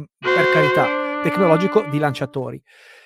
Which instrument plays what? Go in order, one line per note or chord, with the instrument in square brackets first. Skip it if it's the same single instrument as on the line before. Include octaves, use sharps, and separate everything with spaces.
[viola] F#4 C5
D4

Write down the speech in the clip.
per carità, tecnologico di lanciatori